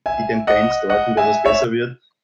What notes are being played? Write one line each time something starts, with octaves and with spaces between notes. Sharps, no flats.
E5 G#5
D#5 F#5
D#5 F#5
E5 G#5
C#5 E5